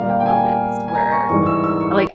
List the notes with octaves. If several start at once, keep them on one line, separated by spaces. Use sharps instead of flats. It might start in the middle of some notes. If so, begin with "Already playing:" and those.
Already playing: A#2 G3 A#3 F5
G5
G5
G#5
G#5
A#5
C#6
G#2 E3 G3 C#6
E6
E6
C#6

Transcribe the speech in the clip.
with moments where like